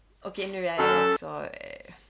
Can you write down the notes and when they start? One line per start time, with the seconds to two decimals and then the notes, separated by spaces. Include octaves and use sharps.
0.78 F#2 A4